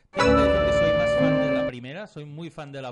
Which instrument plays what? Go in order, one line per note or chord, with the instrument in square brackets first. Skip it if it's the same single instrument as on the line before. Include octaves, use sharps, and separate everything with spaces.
[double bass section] A1 D2 [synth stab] C#4 B4 E6 [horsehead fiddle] D5
[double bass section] D#3 C4